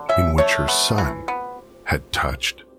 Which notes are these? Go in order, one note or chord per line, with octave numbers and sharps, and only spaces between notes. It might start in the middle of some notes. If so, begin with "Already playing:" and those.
Already playing: D3
C#4 E5
A3 C#5
B3
E3
B3